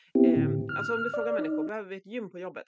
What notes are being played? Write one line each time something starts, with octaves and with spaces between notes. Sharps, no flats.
B3 C4 E4 G4
A2 D3
F6
D5
D#4